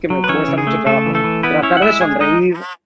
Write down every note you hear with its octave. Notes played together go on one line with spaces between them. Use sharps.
F#3
B4
E3 C#4 C#5
C#3
G#4
A3
C#3 A3 A4
E3
A3 A4
E3
B3 E4 B4
C#4 E4 C#5
F#5
G#3 E4 E5
G#3 G#4 G#5
G#3 D#4 D#5